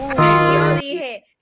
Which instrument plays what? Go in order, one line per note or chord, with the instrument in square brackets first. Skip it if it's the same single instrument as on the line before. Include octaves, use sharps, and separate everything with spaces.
[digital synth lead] D#3 [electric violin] F4 [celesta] C6 D#6 E6